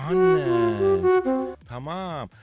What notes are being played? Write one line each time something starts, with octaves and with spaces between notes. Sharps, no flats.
F#4
F4
G4
F#4
C4